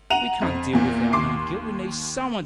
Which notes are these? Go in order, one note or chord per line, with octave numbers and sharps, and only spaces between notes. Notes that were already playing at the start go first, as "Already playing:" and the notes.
F#5 A#5 D#7 F7 F#7
F2
E2 A#2
D#2 C6 D6 C7